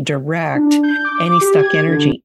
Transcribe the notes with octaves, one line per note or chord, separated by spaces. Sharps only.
D4
G6
D6
G4
G#6
D3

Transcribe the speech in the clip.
direct any stuck energy